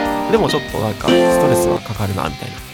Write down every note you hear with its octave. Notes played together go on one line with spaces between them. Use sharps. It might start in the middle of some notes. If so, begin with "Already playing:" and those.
Already playing: G3 A#3 D4 D#5 F5
D#5
F3 A3 C4 D5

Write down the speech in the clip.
でもちょっとなんかストレスはかかるなみたいな。